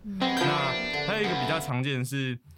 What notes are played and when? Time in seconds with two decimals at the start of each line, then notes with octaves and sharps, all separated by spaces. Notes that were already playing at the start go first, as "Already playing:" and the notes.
0.21 G#3 B3 C4 G4
0.37 F3 D4 E4 A#4 G6
0.93 D3
1.24 F#2 B3 F4 E5